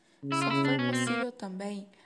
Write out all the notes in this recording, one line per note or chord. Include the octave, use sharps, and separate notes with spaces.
C#3
E4
F4
C#3 E4
D4
B2 C#4
C4
A#3